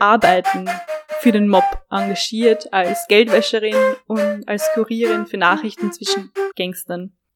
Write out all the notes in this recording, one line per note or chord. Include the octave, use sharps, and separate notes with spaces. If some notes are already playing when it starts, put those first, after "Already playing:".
F5
G5
F5
D#5
D#5
D5
D#5
G5
F5
D#5
F5
D5
C5
D5
D#5
F4
D#4
F4
G4
G4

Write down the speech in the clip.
Arbeiten für den Mob engagiert als Geldwäscherin und als Kurierin für Nachrichten zwischen Gangstern.